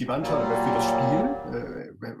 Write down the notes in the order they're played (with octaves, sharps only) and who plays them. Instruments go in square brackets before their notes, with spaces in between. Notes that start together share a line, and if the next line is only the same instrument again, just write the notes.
[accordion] A#2 F#3 G3 A#3